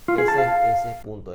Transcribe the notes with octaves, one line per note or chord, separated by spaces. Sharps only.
F4
G#4
A5
F5